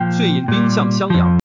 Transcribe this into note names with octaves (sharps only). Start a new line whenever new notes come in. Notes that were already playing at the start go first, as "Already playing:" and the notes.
Already playing: A#2 F3 G5
A#2 G3
F2 F3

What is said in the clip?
遂引兵向襄阳。